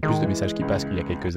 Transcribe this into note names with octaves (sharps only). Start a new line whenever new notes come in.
D#3 G#3
E3
G#3
C#2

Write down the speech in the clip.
plus de messages qui passent qu'il y a quelques